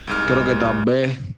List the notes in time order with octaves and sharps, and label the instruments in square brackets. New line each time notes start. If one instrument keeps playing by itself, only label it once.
[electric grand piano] C2 G#2 F6